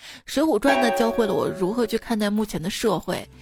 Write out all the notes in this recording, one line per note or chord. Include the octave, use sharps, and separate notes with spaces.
D#4 F#4 C#5 E5 G5